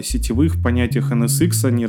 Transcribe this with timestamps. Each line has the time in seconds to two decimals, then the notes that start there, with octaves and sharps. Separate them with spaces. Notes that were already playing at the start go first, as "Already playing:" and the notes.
0.10 A1
0.34 F2
0.91 C#3
1.41 A2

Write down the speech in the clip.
сетевых, в понятиях NSX не